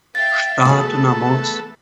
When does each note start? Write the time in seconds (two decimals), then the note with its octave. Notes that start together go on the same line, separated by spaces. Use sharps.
0.15 E5 F5 G5 A6
0.65 E3 A3 B3 F#4 G#4 A4